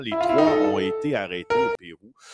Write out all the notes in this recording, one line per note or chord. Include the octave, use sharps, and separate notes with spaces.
E4
F4
E4
D#4
A4
A4
A#4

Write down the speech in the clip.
Les trois ont été arrêtés au Pérou